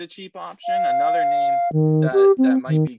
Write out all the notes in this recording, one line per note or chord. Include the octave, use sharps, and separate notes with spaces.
F5
D#3
G4
C4
D#3